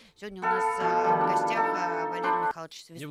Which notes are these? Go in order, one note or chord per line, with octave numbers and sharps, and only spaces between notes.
B3 A4 F5
B2 F3
D#3 F3 G3
B3 D4
D#4 A4
D4 B4 C5